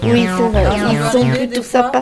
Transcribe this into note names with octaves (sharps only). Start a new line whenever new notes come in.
A2
F#3
C2
G#3
D3
C3